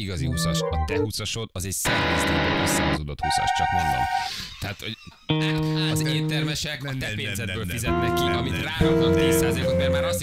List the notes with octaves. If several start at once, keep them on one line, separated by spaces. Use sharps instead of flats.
C3 B3
E3 D5 D6 A6
A#4 B4 C#5 G5 A#5 C6
D#2 G5 C6 B6
D4 A4 A#4
D3 E3 G3 C#4 D#4 B4
F#5 G5 A#5
D#3
E2 F4
F2 D#3 F3 E4 A#4
C5